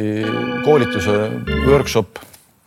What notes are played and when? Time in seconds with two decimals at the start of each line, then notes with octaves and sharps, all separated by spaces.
0.23 B3 G#5 D6 F#6
1.47 D2 G3 A3 C6 F6 A6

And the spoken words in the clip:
koolituse workshop.